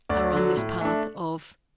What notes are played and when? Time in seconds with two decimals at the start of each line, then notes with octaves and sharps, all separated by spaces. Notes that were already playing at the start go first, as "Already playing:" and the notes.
0.09 D2 D5
0.33 D3 F#3
0.57 A2
0.81 A3 D4